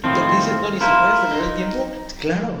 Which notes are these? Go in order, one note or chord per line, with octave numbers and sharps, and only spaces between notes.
F2 A2 D#3 F3 C4
E4 F4 A#4 C5
D#4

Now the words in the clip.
Lo que dice Tony, ¿se puede acelerar el tiempo? Claro.